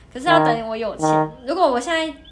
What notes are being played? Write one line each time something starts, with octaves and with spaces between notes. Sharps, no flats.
D#3
D#3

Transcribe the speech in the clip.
可是要等我有钱，如果我现在